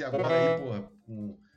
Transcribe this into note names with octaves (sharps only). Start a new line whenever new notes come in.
C#3
F#3
D#3
E3